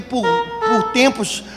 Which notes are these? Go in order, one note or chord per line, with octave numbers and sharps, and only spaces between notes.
A#4
A4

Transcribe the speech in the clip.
por, por tempos